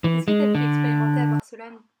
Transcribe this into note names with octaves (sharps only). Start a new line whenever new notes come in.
E3
G#3
D3